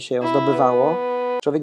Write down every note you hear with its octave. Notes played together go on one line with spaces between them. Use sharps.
E4
B3